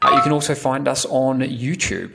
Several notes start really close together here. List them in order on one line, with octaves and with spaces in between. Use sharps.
D#6 C#6 F5 E6